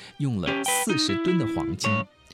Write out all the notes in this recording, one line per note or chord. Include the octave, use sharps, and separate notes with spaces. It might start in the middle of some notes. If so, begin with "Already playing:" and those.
C#4 G4
B4 G5
D#4
E4
E4
G2 C#5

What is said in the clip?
用了四十吨的黄金。